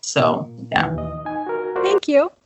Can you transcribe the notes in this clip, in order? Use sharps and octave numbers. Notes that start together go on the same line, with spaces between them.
A#2
D#2 E3
D#5
D#4 G#5
F#4 A#4
F4 F#4 A#4 C5 D5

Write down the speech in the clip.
So yeah. Thank you.